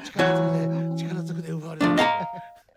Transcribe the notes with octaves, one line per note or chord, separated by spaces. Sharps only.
E3 F#4 C#5
F3 A3 D4
D#5 F5 A5 A#5